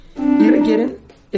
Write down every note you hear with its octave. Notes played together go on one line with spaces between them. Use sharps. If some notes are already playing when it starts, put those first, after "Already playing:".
C4 D4
D#4
D#4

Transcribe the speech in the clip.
y requieren